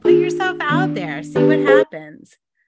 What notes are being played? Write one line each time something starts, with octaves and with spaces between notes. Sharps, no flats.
D#3 B3 D4 F4 G#4
D#3 B3 D4
D#3 B3 D4 G4 B4
G#4 C5